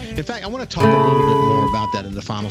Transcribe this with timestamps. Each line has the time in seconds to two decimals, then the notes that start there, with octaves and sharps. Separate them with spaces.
0.80 C#3 A3 B5